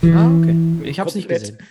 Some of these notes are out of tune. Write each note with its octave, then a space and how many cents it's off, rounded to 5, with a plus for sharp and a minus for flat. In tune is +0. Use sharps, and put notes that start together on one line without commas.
E3 +5